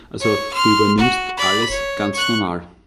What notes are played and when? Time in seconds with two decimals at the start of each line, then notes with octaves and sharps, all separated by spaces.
0.20 C#5 C#6
0.53 C6 F6
0.98 F#4
1.37 D5 B5
1.70 C#5
2.13 C#6 F#6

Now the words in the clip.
Also du übernimmst alles ganz normal.